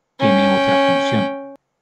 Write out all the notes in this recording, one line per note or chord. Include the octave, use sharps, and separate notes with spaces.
C#4 G5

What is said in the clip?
tiene otra función,